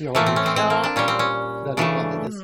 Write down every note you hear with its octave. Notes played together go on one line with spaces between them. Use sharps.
A2 E3 A3 A#3
C4
C#4
C4
C4
A#3
D4
A#2 G3 C#4
C4
C#4
C#3 E3 A3 D4